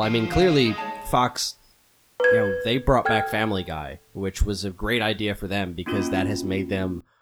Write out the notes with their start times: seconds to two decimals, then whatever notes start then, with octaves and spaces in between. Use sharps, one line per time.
0.02 F3
0.32 D3 F5
0.48 G#3
0.65 D#4
0.78 C#5 A5
2.20 B4 G#6
3.05 A4 G5 F6 G#6
5.86 A#3 C#4 D4 F4 F#4